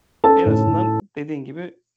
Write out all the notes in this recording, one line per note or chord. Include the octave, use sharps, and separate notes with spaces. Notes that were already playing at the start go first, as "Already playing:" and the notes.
C#4 A4 A5
A2
A2